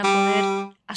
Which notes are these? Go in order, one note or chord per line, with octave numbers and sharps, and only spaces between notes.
G3